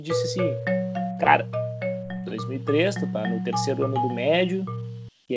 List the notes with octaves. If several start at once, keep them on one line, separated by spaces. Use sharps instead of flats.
A#2 B4
A#2 C#5
F#3 C#5
F#3 F5
A#2
A#2 D#5
F#3 C#5
F#3
A#2
A#2
F#3
F#3
A#2 G#5
A#2
G#5
F#3
F#3
A#2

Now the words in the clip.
disse assim: "Cara, 2003, tu tá no terceiro ano do médio, e